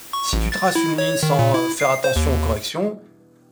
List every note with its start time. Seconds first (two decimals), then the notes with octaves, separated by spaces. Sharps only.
0.13 C#6
0.33 A1
0.52 A6
0.75 E4
0.98 C#5
1.23 D#3
1.39 A#2
1.54 E4
1.80 C7
2.04 C5
2.16 D#2